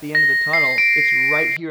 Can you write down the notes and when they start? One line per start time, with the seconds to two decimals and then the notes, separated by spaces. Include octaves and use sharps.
0.15 A#6
0.53 C7
0.78 D7